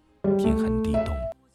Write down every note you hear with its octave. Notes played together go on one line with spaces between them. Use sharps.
G3
A3
E5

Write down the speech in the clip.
天寒地冻。